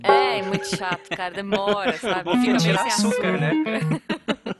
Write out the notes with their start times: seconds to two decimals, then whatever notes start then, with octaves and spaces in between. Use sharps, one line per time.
0.09 G4 B4 C#5 D5 G#5
2.34 B3
2.47 B3
2.59 E3
2.77 A#5
2.98 G#3
3.11 B4
3.23 F#3
3.39 D#3
3.52 D#4
3.66 A3
3.81 D#3